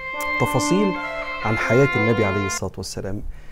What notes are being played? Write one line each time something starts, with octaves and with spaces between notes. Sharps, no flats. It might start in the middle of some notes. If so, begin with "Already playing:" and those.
Already playing: C5
D4
D4
F5
E5
C5
F4
C4
B3
A3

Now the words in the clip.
تفاصيل عن حياة النبي عليه الصلاة والسلام.